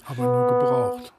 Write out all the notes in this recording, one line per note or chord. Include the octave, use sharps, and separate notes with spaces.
B3